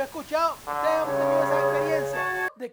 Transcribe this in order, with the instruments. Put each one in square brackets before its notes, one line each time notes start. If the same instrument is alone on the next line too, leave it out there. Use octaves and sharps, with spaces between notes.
[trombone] D3
[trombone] G2 [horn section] C#3 [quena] C#5
[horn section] F#4 A5 [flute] G#6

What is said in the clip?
he escuchado, ustedes han tenido esa experiencia de